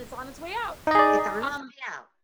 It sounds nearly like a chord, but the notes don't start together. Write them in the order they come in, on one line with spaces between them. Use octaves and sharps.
D#4 D#5 G#4 D5